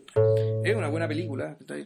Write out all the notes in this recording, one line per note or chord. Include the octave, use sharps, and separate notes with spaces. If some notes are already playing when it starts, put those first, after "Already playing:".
A2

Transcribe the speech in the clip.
es una buena película,